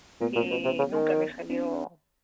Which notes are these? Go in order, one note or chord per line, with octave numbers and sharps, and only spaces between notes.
A#2 A3 B3
A#2
B3 C#4
B2
C3
C#3
D#3
C4 D4